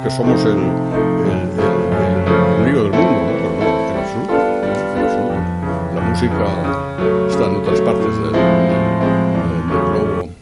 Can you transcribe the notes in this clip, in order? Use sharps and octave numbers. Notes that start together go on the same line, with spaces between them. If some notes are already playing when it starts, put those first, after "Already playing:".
Already playing: C3
F3 A3 C4 D#4
C3
F3 A3 C4 D#4
F#2
C#3 F3 A3
F#2
C#3 F3 A3
E3
A3 C4 E4 A4
E3
A3 C4 E4 A4
G3
B3 D4 F4 A4
G3
B3 D4 F4 A4
F2
C#3 E3
F2
C#3 E3
C#3
F#3 A3
C#3
F#3 A3
A2
F3 G#3 C4 E4
A2
F3 G#3 C4 E4
E2
C#3 F#3 A3 C#4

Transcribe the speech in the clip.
que somos el, el, ombligo del mundo, ¿no? Pero no, en absoluto, ¿no? En absoluto. La música está en otras partes del, del, eh, globo